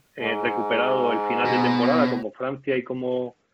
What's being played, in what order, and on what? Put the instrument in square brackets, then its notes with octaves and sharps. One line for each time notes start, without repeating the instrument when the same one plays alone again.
[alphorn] G#2
[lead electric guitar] B2